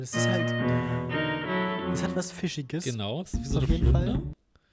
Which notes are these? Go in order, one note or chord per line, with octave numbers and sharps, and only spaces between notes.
A#2 D#5
E2 B2
D3 D#4 A#4
F#3 E4 A4
F2 F#3
A#3
C2
A#3
C2
B1
D3